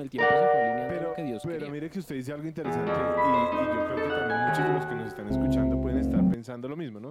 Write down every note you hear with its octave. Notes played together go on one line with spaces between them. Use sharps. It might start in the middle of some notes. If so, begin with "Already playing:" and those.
A#4 D5 F#5
E2
F2
B5
C5
D#4
D#4
A4
F#5
G#5
D#2
F#4
C#2 C3
F1
F#3 A3 C4